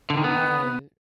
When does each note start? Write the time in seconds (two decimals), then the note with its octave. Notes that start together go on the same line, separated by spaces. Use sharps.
0.10 D3
0.17 D#3
0.24 B3